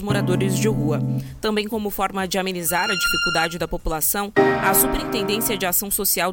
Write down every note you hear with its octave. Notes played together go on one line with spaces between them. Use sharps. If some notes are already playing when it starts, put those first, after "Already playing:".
C3 G#3 A3 B3 C#4 D4
F6
G#1 C3 A#3 D#4 G4 A#6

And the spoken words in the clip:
moradores de rua. Também como forma de amenizar a dificuldade da população, a Superintendência de Ação Social